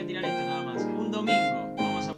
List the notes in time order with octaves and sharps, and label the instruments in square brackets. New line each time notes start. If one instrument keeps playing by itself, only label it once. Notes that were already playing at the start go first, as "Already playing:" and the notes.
Already playing: [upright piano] D3 F3 G#3
[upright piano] F3 A#3 F4 C5 [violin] G5
[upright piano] A#2 G3 A#3 D#4 G#4
[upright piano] D#3 G#3 C4 [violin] F5
[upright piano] G#2 D#3 G#3 C4 [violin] G5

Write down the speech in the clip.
a tirar esto nada más. Un domingo, vamos a